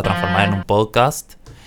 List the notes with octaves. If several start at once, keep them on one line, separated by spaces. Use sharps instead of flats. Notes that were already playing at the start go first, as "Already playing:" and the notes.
F3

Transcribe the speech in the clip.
a transformar en un podcast.